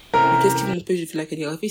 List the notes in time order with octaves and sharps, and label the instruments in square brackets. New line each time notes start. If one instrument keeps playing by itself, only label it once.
[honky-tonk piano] C3 E3 A3 C#4 [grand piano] A#4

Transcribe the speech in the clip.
Mais qu'est-ce qui m'empêche de faire la calligraphie?